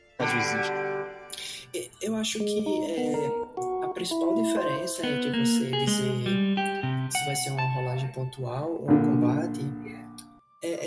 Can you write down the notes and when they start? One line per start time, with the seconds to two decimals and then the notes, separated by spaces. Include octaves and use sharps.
0.19 B2 D3 G3
2.40 G#3
2.66 D#4
2.98 B3
3.14 A#4
3.57 F#4
4.11 E4
4.57 C5
5.03 B3
5.34 A#3
5.73 G#4
5.87 G#3
6.26 G3
6.57 G4
6.83 C3
7.15 F#5
7.58 A5
8.88 A#1 D3